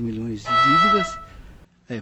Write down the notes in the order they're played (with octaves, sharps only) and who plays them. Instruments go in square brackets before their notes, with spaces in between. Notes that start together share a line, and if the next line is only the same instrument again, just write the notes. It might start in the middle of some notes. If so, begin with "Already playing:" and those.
[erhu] E5